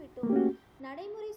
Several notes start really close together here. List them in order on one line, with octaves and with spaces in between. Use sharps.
A#3 A3 G4 C#4 F#4